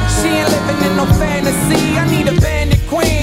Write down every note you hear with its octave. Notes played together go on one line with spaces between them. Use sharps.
G#2
D#3 G#3
G#2
D#3 G#3
A1
G#2 D#3 G3
A1
G#2 D#3 G3
C2
C3 D#3
C2
C3 D#3
F#1
D3 F#3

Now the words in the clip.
she ain't living in no fantasy. I need a bandit queen.